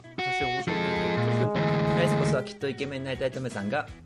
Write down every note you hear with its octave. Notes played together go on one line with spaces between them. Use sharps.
F#4
F3 G#3 A4
A#2
D2 E3